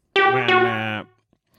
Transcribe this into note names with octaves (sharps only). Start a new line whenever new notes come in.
G4
F#4